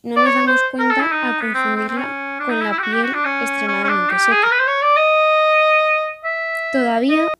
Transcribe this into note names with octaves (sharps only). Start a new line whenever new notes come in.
D5
C#5
C5
A#4
A4
E4
D#4
B3
C4
C4
C4
C#4
D4
D#4
E4
E4
G4
F#4
G4
F#4
D4
C#4
C#4
C#4
D4
G4
G#4
A#4
B4
C5
C#5
D5
D#5
E5
D#5